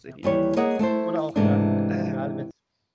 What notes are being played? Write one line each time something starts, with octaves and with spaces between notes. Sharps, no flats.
D#2 E3 G3 C#5
A#3 G#4 C#5 D#5 F#5
A3 E4 A4 C5
G#2 C3 E3 G#3 A3 D4